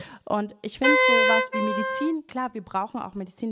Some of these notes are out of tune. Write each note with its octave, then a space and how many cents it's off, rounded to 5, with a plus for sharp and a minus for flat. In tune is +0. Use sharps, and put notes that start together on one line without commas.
C5 -35
C5 +10